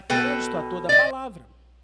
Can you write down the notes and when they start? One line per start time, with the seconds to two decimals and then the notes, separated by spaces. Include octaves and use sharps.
0.10 B2 A4 B4 G5
0.89 D5 D#5